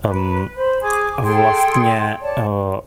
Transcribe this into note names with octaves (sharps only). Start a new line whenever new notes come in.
B4
C5 B5
G#4 G#5 D6
G#4 A4 G5 C6
C#5 D5 A5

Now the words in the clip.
Um, vlastně uh,